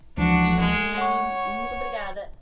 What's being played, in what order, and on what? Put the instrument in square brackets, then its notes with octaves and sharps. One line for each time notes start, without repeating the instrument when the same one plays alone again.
[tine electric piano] C#2 E3 F3 [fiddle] D4 F#4
[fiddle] G#3
[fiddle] C#5 [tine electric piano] F#5 C#6